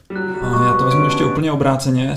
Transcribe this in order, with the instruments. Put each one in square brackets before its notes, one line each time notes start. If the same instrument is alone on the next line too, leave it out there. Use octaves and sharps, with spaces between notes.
[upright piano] G3
[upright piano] F#3 [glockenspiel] F#6
[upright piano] G3
[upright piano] G#3 [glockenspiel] C#6
[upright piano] B3
[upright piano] C#4 [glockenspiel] D7
[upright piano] D4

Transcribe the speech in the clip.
Já to vezmu ještě úplně obráceně.